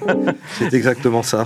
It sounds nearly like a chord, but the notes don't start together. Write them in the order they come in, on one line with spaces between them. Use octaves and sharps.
G#4 G3 A4 C4 D4